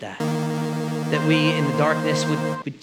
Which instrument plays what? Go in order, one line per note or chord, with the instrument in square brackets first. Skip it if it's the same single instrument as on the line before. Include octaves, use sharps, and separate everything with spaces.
[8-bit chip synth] D#3 A#3
[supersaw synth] C5